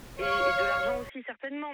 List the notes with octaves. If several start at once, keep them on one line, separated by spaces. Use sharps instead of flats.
C#5 F5